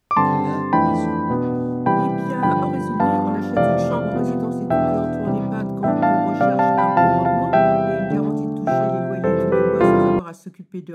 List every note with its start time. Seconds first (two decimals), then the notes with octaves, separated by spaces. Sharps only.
0.11 D6
0.16 G2 D3 G3 C4 A5 C6
0.73 F2 E3 A3 D4 G5 B5
1.30 B2 B3 D4
1.86 C3 E3 G3 G5 B5
2.43 G2 D3 F3 G5 B5
3.00 G2 F3 B3 D4 F5 A5
3.56 F2 C3 E3 A3 D5 F5
4.13 C3 F3 B3
4.70 E2 B2 B3 D4 E5 G5
5.27 C3 E3 G3
5.83 A2 E3 G3 B3 D4 E5 G5
6.02 F5 A5
6.40 C3 G3 C4 D5 F5
6.59 F5 A5
6.78 G5 B5
6.96 E2 C3 F3 F5 A5
7.25 F5 A5
7.53 E2 C3 G3 E5 G5
8.10 D3 A3 D4
8.67 C3 F3 C4 E5 G5
9.24 F2 C3 E3 G3 A4 C5
9.52 G4 B4
9.80 E2 C3 G3 D4 F4 A4